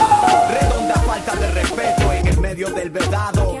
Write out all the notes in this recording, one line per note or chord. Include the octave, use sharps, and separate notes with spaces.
A5
G#5
F#5
F5
F5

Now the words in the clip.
Redonda falta de respeto en el medio del vedado.